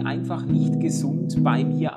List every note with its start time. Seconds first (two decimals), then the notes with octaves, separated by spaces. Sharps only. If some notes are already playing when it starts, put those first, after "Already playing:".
Already playing: B2 G3 C4 E4
0.49 D#3 G#3 B3
1.36 D#3 G#3 B3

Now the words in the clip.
einfach nicht gesund bei mir